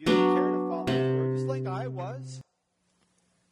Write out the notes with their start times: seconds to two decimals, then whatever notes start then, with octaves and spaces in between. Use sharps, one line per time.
0.06 F#3 B3 D4
0.87 C3